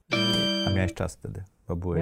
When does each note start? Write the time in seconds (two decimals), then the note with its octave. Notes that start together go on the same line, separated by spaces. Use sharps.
0.13 G3 E4 D5 G6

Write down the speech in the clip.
I A miałeś czas wtedy, bo byłeś...